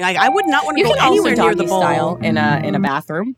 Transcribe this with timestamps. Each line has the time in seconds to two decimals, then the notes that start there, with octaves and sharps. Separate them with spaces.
0.17 G5
0.83 D#2
1.04 E4
1.29 F4
1.61 D#5
1.83 B1
2.21 A2
2.49 D#3
2.63 G3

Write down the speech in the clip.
Like, I would not want to you go anywhere near the bowl. style in a in a bathroom.